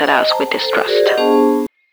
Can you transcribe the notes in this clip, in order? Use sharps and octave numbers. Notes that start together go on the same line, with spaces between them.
D#5
C5 G5 A5 A#5
A4 C5
F#4 G#4 A#4 C5 D5
G4 D#5 F#5 G5
B3 D4 G#4 C5 A5 C#6